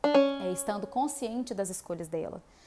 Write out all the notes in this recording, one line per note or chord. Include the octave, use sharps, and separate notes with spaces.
D4
C#4